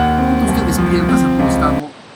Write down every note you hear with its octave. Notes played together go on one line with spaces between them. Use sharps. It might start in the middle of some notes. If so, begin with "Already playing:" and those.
Already playing: D#2 F#5
C4
C2
F3
C4
C#2